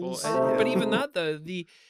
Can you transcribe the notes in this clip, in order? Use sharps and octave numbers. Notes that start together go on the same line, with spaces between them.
A3
C3
D#4